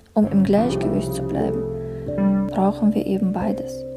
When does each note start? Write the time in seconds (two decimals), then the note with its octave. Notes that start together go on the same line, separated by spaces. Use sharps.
0.23 D3 C4 C#4
0.57 C#3 F3 A3 D4
2.18 G3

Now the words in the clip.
um im Gleichgewicht zu bleiben, brauchen wir eben beides.